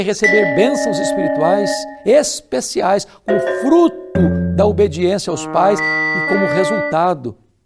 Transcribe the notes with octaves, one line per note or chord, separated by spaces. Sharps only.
C#4 D5 D#5 B6
F#4 C5 E5
F#4 C#5 D#5
F2 C#5
D#3
B6
D4